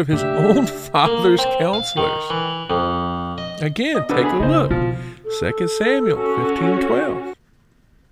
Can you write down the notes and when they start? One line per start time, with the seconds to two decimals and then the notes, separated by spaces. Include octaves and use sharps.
0.13 C#3 A3 A#3 D4 G4 E5
1.06 A#3
1.38 C4
1.73 F5
1.97 D#3
2.30 E3
2.70 F2
3.38 D#5
3.95 D#5
4.09 D3 B4 E6
4.24 G#4 B5
4.40 C#3 D#4 C5
4.70 B2 F3
5.25 A4
6.13 C#4 F#4